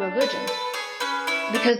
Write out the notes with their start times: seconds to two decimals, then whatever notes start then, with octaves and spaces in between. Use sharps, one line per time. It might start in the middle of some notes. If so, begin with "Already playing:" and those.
Already playing: D4
0.21 A4 B4
0.47 A4 B4
0.74 G#4 C#5
1.00 C#4 B4
1.27 E4 C#5
1.55 A3 D5